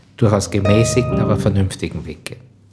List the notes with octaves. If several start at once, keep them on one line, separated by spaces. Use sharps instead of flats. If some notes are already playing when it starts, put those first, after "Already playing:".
F2
D#2 A2 D#5
C#2 F#2 G3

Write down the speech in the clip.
durchaus gemäßigten, aber vernünftigen Weg gehen.